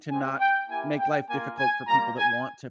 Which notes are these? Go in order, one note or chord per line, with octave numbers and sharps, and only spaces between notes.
G#3 C4 G4 G#5
G5
A#3 E4 G4 G#5
G5
A#3 F4 G#5
G#5
G3 A#3 F4 A#5
G#5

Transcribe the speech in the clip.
to not make life difficult for people that want to